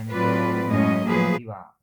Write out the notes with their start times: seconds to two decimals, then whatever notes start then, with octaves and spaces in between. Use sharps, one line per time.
0.11 A2 F#3 C4 F4 B4 D5
0.67 F#2 A2 G#3 C#4 D#5
1.05 F3 F#3 A3 A#3 G#4 B4